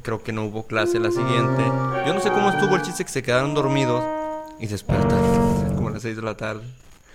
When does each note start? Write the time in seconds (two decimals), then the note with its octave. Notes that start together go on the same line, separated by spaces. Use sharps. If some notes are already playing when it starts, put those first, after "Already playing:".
0.75 F4
1.15 C3 G4 A#4 D5
1.48 C#4
1.90 F#4 C#5 G5
2.23 B1 C#4 G#4 A#4 G5
2.53 D3 A#3 B4 G#5
3.32 D#4
4.89 F#1 D#2 A2 A#3